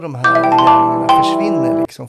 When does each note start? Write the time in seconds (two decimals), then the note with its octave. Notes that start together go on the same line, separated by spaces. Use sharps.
0.24 E3 G3 E4 D6 G6
0.35 E5
0.44 G5
0.52 A5
0.59 C6
0.67 A5 D6
1.09 G5 C6